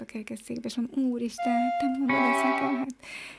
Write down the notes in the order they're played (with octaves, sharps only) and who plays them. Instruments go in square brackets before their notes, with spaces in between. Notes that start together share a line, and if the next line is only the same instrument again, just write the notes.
[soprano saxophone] F5
[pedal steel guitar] C#4 [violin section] G4 E5 [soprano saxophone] B5